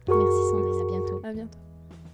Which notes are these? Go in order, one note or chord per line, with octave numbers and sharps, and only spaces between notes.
F#2 F#4 G#4 A#4 C#6